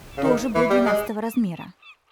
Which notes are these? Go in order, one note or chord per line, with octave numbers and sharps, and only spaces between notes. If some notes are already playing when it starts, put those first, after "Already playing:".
C#3
D#3
E3
G3
G#3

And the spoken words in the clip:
тоже был 12 размера.